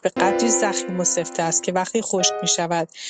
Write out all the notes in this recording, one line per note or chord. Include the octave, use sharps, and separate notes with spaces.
C4 F4 B4 D5 B5
G#4 D#5 F#5